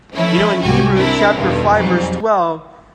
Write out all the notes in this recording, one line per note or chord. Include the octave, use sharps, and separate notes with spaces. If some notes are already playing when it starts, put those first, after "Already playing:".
E3 F3 A3 C#4 E4
C2 G#2 F#4 G4 G#5
C4 D4 E4 A#4
E2 G2 B2 D3 D#3
F2 G#2 F#3 G3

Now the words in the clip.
You know, in Hebrews chapter 5, verse 12,